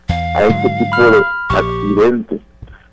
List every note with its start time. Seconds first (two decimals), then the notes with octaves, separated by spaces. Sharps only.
0.09 E2 F5
0.49 G#2 D3 F#3
0.92 B5 F6
1.50 A#1 G4 C#6